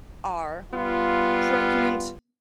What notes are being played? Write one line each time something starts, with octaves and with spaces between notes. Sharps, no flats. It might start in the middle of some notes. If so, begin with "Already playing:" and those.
G3 B3 F4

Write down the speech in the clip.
are pregnant